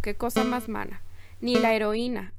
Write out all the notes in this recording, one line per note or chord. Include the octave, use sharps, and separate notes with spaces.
A3
A3